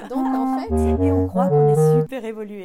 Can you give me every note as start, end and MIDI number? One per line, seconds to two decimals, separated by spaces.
0.15 0.60 60
0.69 0.94 39
0.97 1.24 42
1.34 1.46 54
1.50 1.74 50
1.76 2.01 51